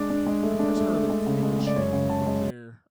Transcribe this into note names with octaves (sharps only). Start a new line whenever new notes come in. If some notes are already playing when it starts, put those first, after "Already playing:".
Already playing: G#3 D4 D5
D4
G#3
A3
D4
A3
A3
G#3
C#3
G#3
G#3
D5
F#2 C#5
C#3
C#3 A5
G#3